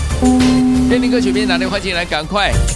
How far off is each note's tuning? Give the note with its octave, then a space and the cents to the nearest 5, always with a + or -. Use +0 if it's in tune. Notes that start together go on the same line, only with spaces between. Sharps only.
B3 +45 G#4 -25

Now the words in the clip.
边听歌曲边打电话进来，赶快